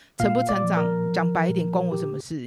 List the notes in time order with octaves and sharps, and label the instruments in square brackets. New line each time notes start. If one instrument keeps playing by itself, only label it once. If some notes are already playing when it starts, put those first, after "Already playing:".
[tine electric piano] A#2 F5
D5
F3
A#4
F3
A#2
A#2 G4